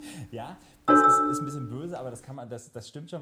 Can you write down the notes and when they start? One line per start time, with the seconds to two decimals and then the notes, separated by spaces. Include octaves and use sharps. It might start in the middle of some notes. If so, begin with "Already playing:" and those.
Already playing: D4
0.88 D4 F#4 A4 C#5 E6
1.04 E6